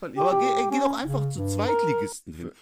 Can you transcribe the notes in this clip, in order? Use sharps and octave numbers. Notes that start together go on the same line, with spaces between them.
G4
G4
C#4
C#3
G2
A#4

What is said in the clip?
Aber geh, ey, geh doch einfach zu Zweitligisten hin.